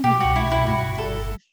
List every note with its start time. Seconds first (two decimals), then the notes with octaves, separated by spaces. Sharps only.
0.04 B2 G4
0.20 C2 F#4
0.36 E4
0.45 C2
0.52 E4
0.67 G2 F#4
0.87 G1
0.98 A4
1.08 G1